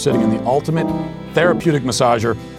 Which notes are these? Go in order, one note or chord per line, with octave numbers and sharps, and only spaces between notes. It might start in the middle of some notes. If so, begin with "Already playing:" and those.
A2 G3 C4
E3 G3 D#4 G4
D#3 F#3 A3 E4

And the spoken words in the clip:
sitting in the ultimate therapeutic massager.